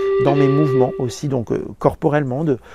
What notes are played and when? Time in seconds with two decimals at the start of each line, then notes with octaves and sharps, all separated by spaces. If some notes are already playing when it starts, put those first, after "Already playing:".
Already playing: G4
0.26 F4
0.34 G4